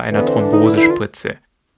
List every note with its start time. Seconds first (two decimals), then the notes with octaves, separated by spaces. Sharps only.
0.09 D3 E3
0.18 B3
0.27 C4
0.40 D4
0.53 D#4
0.65 E4
0.77 E4
0.90 F4